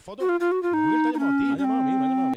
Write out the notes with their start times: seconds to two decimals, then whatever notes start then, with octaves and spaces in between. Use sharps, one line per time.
0.20 F#4
0.29 F4
0.40 F4
0.52 F#4
0.63 F4
0.74 D#4
1.14 D#4
1.19 C#4
1.58 C#4
1.64 C4